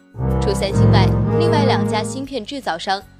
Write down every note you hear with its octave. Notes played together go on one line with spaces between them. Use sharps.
C2 E3
C2 A2 D#3 F3 G3
A1 G#3 A#3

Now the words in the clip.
除三星外，另外两家芯片制造商